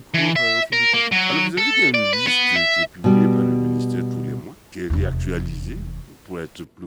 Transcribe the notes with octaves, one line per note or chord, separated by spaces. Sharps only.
E3
E5
A#4
A#3
F#3
A4
D5
B4
B3
E5
B2 G3
F1 E2